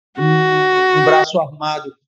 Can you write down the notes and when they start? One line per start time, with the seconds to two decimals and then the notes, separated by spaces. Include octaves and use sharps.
0.19 F#4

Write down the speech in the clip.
um, um braço armado